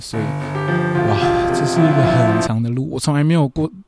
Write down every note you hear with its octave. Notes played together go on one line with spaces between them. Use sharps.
G1
G1
G4
F3
E1 F4
G4
E1 F4
C3
A#1 E4
F4
E4
F4
A#1 E4
F4
E4
F3 F4